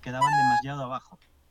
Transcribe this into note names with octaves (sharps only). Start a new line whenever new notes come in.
B5
A5
G#5